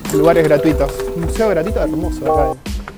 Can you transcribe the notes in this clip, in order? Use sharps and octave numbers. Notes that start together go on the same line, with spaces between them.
G4
B4 E5
G4
B4 E5
D#4
A#4 D#5 G5 C#6